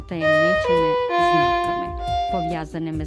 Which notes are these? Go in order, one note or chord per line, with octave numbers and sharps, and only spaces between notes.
D#5
B4
F4
F5